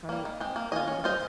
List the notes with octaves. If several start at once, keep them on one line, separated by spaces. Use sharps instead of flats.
G3 A#3
D#3
G#3 C4
A#3
F4 G#4 D#5
C#4
F4 C5 D#5